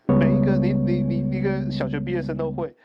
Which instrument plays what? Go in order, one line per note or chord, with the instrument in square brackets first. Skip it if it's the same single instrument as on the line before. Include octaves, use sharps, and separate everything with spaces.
[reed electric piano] C#2 C#3 G3 G#3 B3 C#5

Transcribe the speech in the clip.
每一个你你你一个小学毕业生都会。